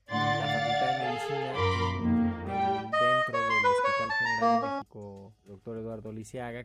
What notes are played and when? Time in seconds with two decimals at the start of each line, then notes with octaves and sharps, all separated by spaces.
0.10 A2 D3 D5 F#5 C6 A6
0.42 D5 F5 F#5 A6
1.01 G#4 A4 F5
1.54 F#2 F3 A#4 B5 C6 D6
1.96 F2 D#3 A#3
2.47 G3 G5
2.93 D#5
3.34 C#5
3.50 C6
3.64 B4
3.84 C#5
4.10 A5
4.25 A#5
4.41 A#3
4.62 C#4